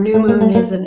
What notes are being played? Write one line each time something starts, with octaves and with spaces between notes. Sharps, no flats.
A3
A#3
A3
A#3